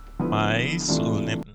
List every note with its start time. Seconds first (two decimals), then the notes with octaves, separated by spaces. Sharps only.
0.19 D3 F3 B3 E4 B4
0.88 C3 E3 A3 D4 F4